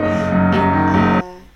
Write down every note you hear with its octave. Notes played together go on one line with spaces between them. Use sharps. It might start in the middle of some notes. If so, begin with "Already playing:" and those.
Already playing: F#1 B1 D#4
F#1
F#2
F#2
D#3
F#1